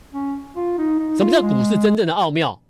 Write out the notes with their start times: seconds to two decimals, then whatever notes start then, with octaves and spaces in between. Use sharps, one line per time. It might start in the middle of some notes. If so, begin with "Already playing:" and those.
0.13 C#4
0.56 F4
0.78 D#4
0.99 D#4
1.20 F4
1.42 G#3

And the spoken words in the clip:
什么叫股市真正的奥妙？